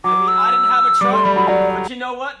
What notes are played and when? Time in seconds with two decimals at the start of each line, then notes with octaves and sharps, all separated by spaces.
0.04 F#3 D6
0.28 E6
1.01 G3 D6
1.12 A3 C6
1.24 G3 B5
1.36 F#3 B5
1.48 F#3 D5